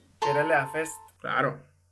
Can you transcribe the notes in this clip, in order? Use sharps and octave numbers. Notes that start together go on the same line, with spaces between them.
A4 A#5 C6